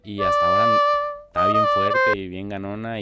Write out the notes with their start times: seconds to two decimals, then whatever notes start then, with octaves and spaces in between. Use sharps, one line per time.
0.20 D5
1.36 D#5
1.54 D#5
1.64 D5
1.90 D5
1.94 C5